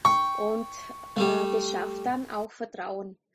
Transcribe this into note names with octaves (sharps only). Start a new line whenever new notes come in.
G5 C#6
G3 A3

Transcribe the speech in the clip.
Und äh, das schafft dann auch Vertrauen.